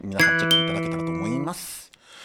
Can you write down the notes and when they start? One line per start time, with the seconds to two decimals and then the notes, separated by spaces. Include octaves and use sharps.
0.20 E3 F#6 G#6 C7
0.51 G7